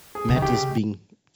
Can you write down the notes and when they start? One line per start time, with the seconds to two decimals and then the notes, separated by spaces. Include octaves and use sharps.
0.15 G#4
0.29 C#3
0.36 D#3
0.42 C#3 G4